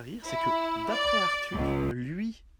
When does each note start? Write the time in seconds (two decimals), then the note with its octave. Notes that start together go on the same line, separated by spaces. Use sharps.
0.25 E4
0.91 D5
1.55 C#2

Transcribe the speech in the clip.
rire, c'est que d'après Arthur, lui